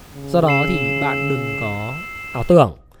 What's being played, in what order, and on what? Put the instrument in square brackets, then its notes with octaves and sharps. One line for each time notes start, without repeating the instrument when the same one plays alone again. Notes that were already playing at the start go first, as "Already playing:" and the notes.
[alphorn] C#3
[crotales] E6 C7 E7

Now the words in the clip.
Do đó thì bạn đừng có ảo tưởng